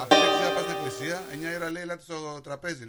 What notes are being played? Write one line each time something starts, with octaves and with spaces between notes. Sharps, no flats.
G4 D5 D#5